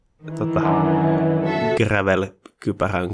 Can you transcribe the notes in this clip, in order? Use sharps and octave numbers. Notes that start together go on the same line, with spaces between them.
D#3 E3
F#2 D3
F#4 A4 E5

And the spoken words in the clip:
tota, gravel-kypärän